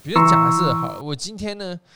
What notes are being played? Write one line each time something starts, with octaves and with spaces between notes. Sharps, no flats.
C#2 E3 A#5 C6 C#6 E6